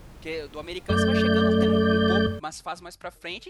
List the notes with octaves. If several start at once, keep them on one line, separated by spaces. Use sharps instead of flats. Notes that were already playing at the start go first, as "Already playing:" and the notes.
F#2 A3 D5 G6